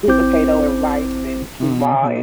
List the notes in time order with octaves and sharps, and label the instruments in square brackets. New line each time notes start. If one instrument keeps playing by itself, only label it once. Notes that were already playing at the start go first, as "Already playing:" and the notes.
[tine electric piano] A1 C4 E4 C5 D6 G6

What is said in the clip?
Sweet potato and rice and quinoa mm-hmm.